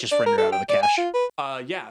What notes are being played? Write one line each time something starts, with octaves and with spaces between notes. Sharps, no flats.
D5
A#4
A4
G5
D5
G#5
F4
B4